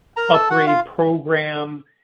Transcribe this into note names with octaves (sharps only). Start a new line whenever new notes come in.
A#4 A#5
A4 A5
F#4 F#5
F4 F5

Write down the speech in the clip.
upgrade program